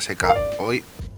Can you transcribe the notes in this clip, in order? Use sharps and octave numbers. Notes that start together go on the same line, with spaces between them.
A#4
F5
D5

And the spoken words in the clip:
seca hoy.